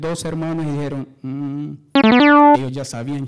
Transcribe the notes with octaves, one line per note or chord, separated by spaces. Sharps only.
C#4
A3
B3
D4